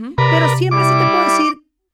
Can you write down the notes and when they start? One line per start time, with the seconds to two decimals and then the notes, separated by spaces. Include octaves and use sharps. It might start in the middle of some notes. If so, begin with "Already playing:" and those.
0.18 C3 A#4 B4 D5 A#5 B5
0.71 G3 E4 D6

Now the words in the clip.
pero siempre sí te puedo decir,